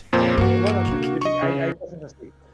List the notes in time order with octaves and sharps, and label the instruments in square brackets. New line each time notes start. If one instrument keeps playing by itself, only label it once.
[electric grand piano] F2 A#2 C5
[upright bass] G2 E3 [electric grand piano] A#3 F#4
[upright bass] C3 D4
[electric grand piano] D#5 C#6
C#3